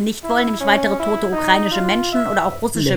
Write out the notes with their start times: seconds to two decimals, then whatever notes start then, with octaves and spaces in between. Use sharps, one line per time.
0.24 E4
0.60 C#4
0.99 E4
1.32 D#4
1.71 F4
2.12 E5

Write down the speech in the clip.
nicht wollen, nämlich weitere tote ukrainische Menschen oder auch russische nee.